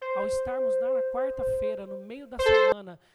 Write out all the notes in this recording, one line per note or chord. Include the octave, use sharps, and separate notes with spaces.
C5
C5
A4
C5